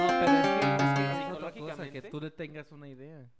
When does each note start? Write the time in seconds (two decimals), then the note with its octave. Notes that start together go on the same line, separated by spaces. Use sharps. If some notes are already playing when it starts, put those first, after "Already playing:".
Already playing: F4
0.09 C4
0.27 C#4
0.44 G3
0.62 C#3
0.79 C#3
0.96 C#4